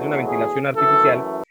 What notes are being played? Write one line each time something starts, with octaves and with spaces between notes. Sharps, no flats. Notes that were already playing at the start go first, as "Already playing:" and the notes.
Already playing: E2 B2 F#3 A3
G#4
F#2 E3 A3 A4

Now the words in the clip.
de una ventilación artificial